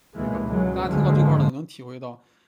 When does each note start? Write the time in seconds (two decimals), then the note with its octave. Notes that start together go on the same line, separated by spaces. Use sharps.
0.14 C#2 G2 B2 E3 G#3 A#3
0.47 C#2 F#3 G#3
0.85 F#1 D#2 G#2 D3 F3 G#3